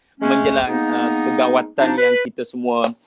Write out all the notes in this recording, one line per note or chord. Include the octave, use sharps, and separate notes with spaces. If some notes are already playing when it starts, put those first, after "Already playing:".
G#3 A3 C#4
G#3 A#3 B3 D#4
F3 D4 D#4
B4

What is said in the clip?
menjelang uh, kegawatan yang kita semua